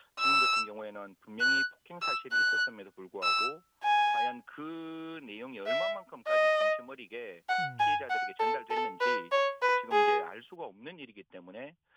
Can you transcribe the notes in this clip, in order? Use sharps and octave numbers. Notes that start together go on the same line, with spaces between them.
E6
F#6
E6
F#6
E6
G#5
E5
D#5
F#5
G#5
F#5
A4
A4
B4
C#5
B4
G#4